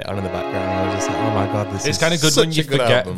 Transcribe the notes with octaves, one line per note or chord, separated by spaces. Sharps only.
C#4 D#4 F4 G#4 E5 G#5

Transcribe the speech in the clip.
it on in the background and I was just like oh my god this It's is kind of good when you good forget album.